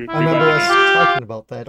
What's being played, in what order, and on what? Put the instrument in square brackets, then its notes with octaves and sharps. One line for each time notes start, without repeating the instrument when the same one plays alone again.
[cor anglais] E4
F4
G4
F4